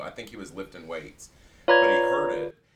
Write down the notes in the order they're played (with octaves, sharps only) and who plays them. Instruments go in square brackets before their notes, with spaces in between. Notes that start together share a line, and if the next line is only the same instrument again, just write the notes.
[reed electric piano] F4 B4 D5 [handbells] C#5 A#5 G#6